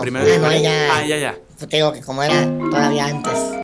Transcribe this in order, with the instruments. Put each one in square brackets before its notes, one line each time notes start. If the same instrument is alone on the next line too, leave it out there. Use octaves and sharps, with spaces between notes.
[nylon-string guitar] C4 F#4 A4
[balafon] D#3 B3 F4 D#5 G#5
D#4 E4 G4
A#3 D4 D#5 A5 A#5 D6
F#5 B5
G3 C4 G#4 A#4 E5 A#5
G#4 F5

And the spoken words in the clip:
primer Ah, no, ella... Ah, ya, ya. Te digo que como era todavía antes.